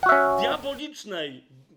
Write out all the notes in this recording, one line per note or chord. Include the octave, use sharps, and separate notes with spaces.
C#4 F#4 E5 F#5